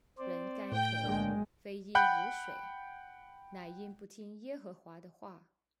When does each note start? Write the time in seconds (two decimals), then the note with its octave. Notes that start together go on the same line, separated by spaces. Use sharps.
0.19 C4 C5 D5
0.72 A2 G5
1.03 B1 D3 G#3 A#3 D4
1.95 F#5 G5 B5 F#6 G6